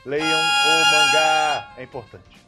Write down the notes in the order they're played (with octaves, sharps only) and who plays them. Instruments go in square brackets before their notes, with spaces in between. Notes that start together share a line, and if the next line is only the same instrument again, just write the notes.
[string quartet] G#5 F6